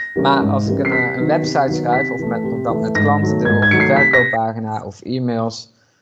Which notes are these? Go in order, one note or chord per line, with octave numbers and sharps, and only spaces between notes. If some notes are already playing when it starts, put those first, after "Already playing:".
Already playing: A#6
E3 G3 A#3 C#4
G#2
E3 G3 A#3 C#4
C7
C3 B6
D#3 F#3 B3
C3
D#3 F#3 B3
C3 B6
E3 A3
C3
E3 A3
G#2 A#6
D#3 F#3 A3
G#2 G#6
G#6
D#3 F#3 A3 C#7
C7
C3 B6
A#6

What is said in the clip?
Maar als ik een, eh, een website schrijf, of met, dat met klanten doe, of een verkooppagina, of e-mails,